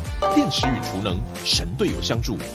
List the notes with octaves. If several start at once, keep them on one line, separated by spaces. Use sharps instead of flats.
G4 G#4 D5
B3 F4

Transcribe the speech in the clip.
电池与储能神队友相助